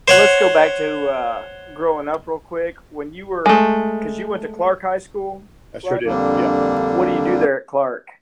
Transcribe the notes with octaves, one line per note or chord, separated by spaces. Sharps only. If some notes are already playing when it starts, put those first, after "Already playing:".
C5 C#5 F#5
G#3 A3
F2 D3 G3 A#3 D4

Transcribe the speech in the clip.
Let's go back to uh, growing up real quick. When you were, because you went to Clark High School. I sure did. Yeah. What do you do there at Clark?